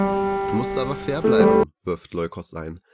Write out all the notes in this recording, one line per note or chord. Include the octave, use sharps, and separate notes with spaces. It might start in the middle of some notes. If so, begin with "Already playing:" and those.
Already playing: G3
A3
G3